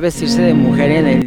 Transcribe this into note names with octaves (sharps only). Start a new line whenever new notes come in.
C#3 F3 A#3 A#5